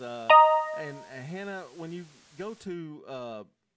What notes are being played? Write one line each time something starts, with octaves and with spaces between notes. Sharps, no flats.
D#5 A#5